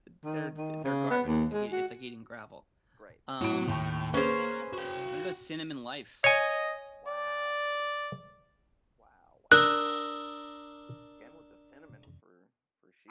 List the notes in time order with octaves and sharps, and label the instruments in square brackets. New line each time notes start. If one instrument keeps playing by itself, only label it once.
[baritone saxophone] D#3
D#3
C#3
B3
D#2
G#3
F#4
[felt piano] A2 D7 [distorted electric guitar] F#4 C#5
[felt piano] D#2 G5 C#6 [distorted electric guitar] A2
[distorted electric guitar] A#3 [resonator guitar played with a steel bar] C#4 C5 [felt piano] G#4 B4
[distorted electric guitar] F#4 G5
[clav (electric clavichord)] C#5 G#5 [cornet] D#5
[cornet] D5
[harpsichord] D4 A#4 [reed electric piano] D#6 E6 [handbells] F#6